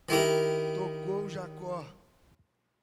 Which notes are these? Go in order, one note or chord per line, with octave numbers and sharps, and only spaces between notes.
D#3 E4 G4 A#4